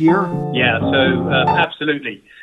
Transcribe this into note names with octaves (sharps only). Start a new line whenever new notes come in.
F3 A5
D3
G2
A1
F3
D3
A5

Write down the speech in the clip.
year? Yeah, so um, absolutely